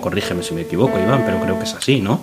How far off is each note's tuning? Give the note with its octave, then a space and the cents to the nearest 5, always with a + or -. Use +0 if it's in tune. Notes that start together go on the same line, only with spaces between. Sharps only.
A3 +30
A3 +10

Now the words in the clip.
Corrígeme si me equivoco, Iván, pero creo que es así, ¿no?